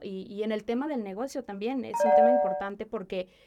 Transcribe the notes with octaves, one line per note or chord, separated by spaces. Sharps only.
A#5
D5
F#5
D5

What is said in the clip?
Y, en el tema del negocio también es un tema importante porque